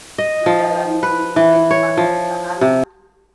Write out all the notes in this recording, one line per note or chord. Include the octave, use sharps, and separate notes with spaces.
D#5
F3
B4
E3
C#5
F3
C3